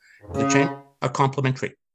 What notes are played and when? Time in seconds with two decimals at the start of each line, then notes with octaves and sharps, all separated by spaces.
0.22 G#2
0.27 F2
0.33 C#3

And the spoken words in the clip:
The chamber are complementary.